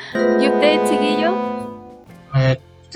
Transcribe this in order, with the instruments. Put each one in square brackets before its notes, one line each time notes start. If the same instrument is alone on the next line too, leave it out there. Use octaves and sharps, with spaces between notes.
[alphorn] G#3 [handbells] A3 C5 A#6 [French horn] B3 [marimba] F4 B4